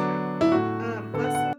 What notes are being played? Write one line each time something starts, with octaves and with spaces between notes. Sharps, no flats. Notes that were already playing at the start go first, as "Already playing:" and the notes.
Already playing: D3 F#3 B3 D4
E4
A2 A3 F#4
D3 B3 A4
F#5
F#5